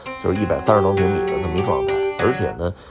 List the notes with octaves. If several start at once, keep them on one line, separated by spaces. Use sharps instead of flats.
C4
F#3
G4
F#3
A3
G4
D4
F#3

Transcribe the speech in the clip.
就是一百三十多平米的这么一状态，而且呢，